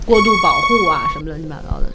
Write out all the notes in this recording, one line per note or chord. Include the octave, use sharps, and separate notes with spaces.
C#6